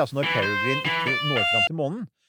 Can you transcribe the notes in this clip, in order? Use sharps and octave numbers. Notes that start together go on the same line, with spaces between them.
E3
C5
E3
D5
F5